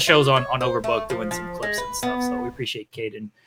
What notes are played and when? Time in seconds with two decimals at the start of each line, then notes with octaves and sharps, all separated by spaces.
0.07 F4
0.36 C#5
0.61 C5
0.84 A3
1.10 F3
1.31 F3
1.63 G#3
1.78 B4
2.03 B3